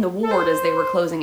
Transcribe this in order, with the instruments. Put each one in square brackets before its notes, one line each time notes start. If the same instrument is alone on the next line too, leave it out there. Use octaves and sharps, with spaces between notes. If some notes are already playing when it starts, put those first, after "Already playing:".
[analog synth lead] A4
C5